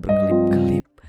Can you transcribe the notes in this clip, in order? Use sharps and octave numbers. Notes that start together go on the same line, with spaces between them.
G2 D#5
F3 C4 F4
G2